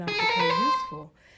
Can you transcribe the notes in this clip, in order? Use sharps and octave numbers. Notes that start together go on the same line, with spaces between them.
G#4
A4
A#4
B4
C5